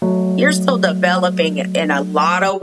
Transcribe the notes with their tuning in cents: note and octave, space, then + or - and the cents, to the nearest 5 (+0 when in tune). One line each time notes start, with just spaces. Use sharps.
F#3 +0 A3 +0 D#5 -30